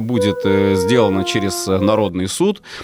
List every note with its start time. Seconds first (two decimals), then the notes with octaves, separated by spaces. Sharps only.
0.14 B4
0.42 A#4
1.11 F4
1.74 C5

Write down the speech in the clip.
будет э, сделано через э, Народный суд,